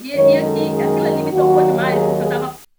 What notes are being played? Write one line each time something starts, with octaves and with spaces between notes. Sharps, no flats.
F#2 D#3 G#3 C#5
A4
G#4
D#2 D#3 F#3 F#4
G#4
G#4